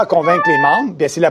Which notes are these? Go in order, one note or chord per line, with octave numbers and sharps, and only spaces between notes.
C#6
D#5
D5
A5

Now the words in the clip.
à convaincre les membres, bien, c'est la